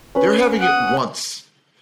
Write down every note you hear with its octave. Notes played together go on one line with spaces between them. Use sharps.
C#4 B4
F#5 D#6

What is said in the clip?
They're having it once.